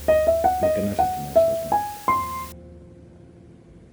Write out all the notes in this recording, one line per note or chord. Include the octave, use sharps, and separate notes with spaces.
D#5
E5
F#5
D#5
F#5
E5
G#5
C6